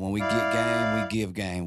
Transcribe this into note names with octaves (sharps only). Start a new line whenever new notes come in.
E4 D5 F5